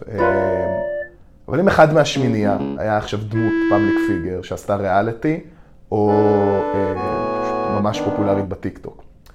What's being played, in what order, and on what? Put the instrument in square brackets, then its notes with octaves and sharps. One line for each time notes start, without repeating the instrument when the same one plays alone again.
[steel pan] F4 B4 [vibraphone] C#5 E5 A#5 [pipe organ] D5
[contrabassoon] C#3
G#1
C#2
[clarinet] E4
[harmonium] D4 A4 B4
A2 B3 F#4 G#5
D#3 B3 D4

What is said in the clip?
אה, אבל אם אחד מהשמינייה היה עכשיו דמות public figure שעשתה ריאליטי, או אה, ממש פופולרית בטיקטוק.